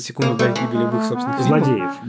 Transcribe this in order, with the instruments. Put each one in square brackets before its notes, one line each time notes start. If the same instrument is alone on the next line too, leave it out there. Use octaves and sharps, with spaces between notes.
[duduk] C#3 [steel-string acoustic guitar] A#3
[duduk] G3 [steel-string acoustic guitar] A3
[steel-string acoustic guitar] E3 [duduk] A3
[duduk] G#3
A3
B3
C#4
C4
D4
C#4